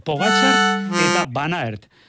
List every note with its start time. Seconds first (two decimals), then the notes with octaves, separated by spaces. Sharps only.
0.19 G3 A4 F#5
0.87 F3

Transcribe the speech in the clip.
Pogatxar eta Banaert.